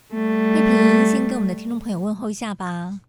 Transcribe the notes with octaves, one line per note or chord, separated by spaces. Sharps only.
G3 A3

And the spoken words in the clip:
慧萍，先跟我们的听众朋友问候一下吧。